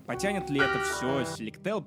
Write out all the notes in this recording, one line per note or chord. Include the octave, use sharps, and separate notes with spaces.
F#4 G5
G4 F6 F#6 A#6
G3 A3
E3